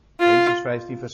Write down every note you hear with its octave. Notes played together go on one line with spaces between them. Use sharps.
F4